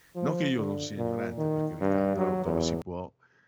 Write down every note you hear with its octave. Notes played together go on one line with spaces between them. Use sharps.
F3
D3
A#2
D#3
G2
F#3
E2